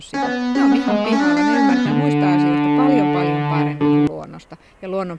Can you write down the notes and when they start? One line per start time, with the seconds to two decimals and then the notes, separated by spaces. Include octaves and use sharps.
0.14 C#4
0.22 B3
0.55 C#4
0.71 B3
0.88 G#3
1.04 A3
1.12 C#4
1.20 D4
1.37 D4
1.53 C#4
1.69 B3
1.85 D3
3.80 D3